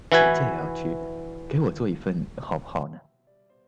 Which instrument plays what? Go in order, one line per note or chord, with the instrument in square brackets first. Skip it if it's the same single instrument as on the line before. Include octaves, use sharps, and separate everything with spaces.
[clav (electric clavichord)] E3 E4 F#4 B4 G#5